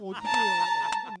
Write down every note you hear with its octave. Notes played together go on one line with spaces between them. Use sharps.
A5 A#5